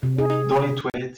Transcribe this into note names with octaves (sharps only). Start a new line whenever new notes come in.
C3
G#4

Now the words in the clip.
euh, dans les toilettes.